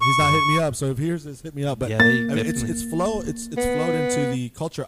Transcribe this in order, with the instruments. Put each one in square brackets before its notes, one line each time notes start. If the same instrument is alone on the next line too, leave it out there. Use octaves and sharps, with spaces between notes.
[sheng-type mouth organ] C#6
[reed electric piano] A#3 [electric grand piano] A6
[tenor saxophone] B3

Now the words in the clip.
He's not uh-huh. hitting me up, so if he hears this, hit me up. But Yeah, they I mean, it's it's flow. It's it's flowed into the culture.